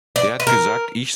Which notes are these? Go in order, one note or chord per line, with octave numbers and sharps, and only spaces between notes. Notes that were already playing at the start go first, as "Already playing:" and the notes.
D5
B4
A#4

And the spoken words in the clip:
Der hat gesagt, ich